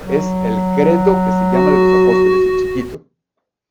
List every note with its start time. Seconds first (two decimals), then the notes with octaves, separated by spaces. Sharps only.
0.02 F#3
1.53 F#4